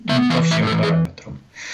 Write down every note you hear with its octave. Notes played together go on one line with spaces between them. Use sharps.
B3 E5
E3 F5
A2 E5
A4
E3
G#4